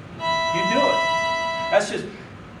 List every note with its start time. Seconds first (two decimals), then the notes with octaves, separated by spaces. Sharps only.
0.20 E5 B5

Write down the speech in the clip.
You do it. That's just,